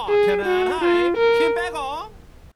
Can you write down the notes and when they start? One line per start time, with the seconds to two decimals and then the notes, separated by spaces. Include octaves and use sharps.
0.08 G#4
0.45 F#4
0.81 F4
1.17 A#4